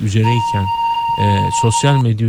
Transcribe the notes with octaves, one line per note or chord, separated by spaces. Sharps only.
A#5
A#5
A#5